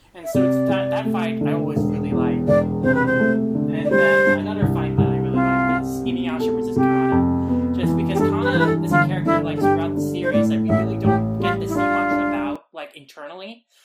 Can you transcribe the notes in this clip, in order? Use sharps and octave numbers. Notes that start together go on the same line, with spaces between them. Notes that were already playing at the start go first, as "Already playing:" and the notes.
E5
C3 D5
C3
A3
D3
E1
E2
E1 D5
C3 C5
B4
C5
A3
D3
D5
G3 C5
G2
C2
C2
C4 F4
C4
B2
A4
C3 G4
F2
B3
E3
G4
G2 A4
B4
E3 C5
B4
A4
G1 F4
D3 E4
A4
G2 G4
D3
C5
A2 D5
A1 E5
A1 G4
G3 F4
E4
D4 F4
D4